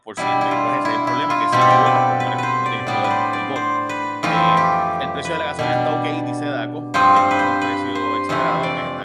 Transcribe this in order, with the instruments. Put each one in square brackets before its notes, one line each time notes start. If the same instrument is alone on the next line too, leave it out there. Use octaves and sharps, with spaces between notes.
[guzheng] B2 G3 D4 E4
E4
F4
E4
E4
F4
B2 G3 C4 G4
A4
G4
B4
B4
B4 C5
D5
A2 G3 B3 D4 D5
B4
C5
D5
C5
B4
F2 E3 A3 C4 F4
G4
B4
B2 G3 D4
G2 F3 C4 C5
C5
B4
C5
B4
C5
F2 C3 E3 A3 C5
D5